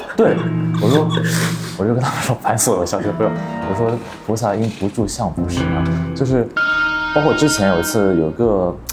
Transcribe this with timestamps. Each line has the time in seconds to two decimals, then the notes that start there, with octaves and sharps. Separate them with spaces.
0.27 A#2 E3 F3 D#4 E4
3.04 E3
3.22 A#3
3.36 G3
3.48 A#4
3.62 E2
5.37 F2 C4
5.57 C3 E3
6.57 D#4 D#5 F6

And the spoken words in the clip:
对，我说，我就跟他们说烦死我了，小学朋友，我说菩萨因不住相不是啊，就是，包括之前有一次有个